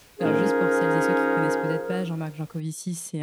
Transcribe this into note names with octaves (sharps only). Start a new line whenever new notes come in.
F3 C#4 D#4 G#4 A#4